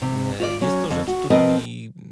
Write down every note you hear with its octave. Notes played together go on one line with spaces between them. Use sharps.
C3
F4 C#5 D5
F#3 C#4
F2
F#4
F3 C4 A#4 B4 D#5